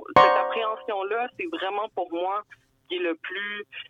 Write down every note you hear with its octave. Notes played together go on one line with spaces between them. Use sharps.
C5 D5 F#5 A#5 C6 C#6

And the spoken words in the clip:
cette appréhension-là, c'est vraiment pour moi qui est le plus